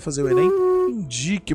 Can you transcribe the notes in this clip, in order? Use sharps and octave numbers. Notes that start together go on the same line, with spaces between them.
G4
F#4
G4
F#4